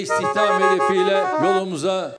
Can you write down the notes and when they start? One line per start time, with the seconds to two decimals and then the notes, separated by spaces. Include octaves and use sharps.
0.09 A#4 D#5
0.23 G#4 C#5
0.35 G#4 C#5
0.42 D#5
0.48 G#4 C#5
0.61 G#4 C#5
0.79 G#4 C#5
0.96 G#4
1.14 G#4
1.23 F#4
1.32 D#4
1.42 F#4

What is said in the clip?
istihdam hedefiyle yolumuza